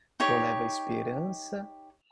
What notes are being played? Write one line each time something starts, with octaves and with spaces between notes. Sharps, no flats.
D#4 G4 C#5